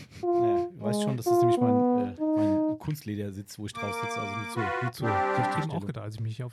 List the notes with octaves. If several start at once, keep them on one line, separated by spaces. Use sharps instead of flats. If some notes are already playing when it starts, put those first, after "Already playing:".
F4
G#3
F4
B3
D#4
A#3 D6
F4 F#4 B4
G3 C4 D4 G4